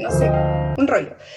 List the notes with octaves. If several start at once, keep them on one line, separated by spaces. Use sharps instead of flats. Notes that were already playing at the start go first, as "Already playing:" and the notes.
D2 D3 F3 A4 C5
D#5 G5
F5 A5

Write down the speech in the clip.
no sé, un rollo.